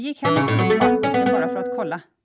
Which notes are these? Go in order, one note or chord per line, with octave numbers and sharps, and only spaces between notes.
E3
C#3
A2
F#3
A3
B3
C#4
B3
B3